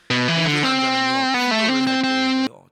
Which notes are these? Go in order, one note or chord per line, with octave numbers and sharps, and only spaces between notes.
B2
E3
D3
C4
B3
A3
C4
C4
C4